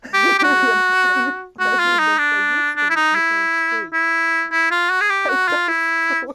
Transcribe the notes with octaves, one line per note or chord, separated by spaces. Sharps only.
G4
G4
F#4
F#4
F4
D#4
D4
D4
E4
D#4
E4
E4
E4
F4
F#4
G#4
G4
F#4
F4
E4